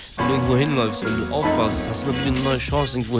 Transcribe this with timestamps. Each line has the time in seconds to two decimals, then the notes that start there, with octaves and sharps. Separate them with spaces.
0.18 G#1 A#3 B3 C#4 C#5 B5
1.02 F#3 F6
1.43 F2 A3 D#4 A5 B5